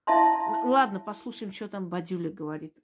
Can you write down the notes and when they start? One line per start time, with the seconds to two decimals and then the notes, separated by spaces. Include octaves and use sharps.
0.07 E4 E5 F5 A5 C6